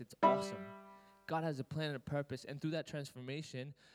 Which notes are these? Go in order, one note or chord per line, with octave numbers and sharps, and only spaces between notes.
G3 E5 B5